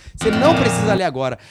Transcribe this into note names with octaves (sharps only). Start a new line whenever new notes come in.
F2
A2
A#2
F2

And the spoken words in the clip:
Você não precisa ler agora.